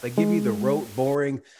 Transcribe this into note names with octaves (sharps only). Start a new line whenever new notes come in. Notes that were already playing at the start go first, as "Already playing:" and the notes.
G#3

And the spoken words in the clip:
They give you the rote, boring.